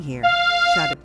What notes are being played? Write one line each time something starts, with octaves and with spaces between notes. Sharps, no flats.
F5